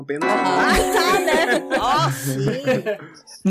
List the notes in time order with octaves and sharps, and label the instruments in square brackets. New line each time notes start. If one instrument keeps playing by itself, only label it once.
[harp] C4 C#4 F#4 D5 B5 E6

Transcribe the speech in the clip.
apenas Aham. amigos. Tá, né? Sim.